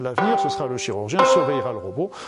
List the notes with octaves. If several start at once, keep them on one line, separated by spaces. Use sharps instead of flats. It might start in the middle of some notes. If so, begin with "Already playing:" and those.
G3 G4
C4 C5